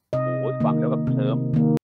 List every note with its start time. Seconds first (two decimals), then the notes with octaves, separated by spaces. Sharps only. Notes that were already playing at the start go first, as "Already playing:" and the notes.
0.13 C3 D#5
0.60 D#3 A#3
1.07 C3
1.54 D#3 A#3